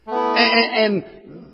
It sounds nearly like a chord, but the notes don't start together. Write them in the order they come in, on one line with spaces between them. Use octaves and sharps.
A3 B3 E4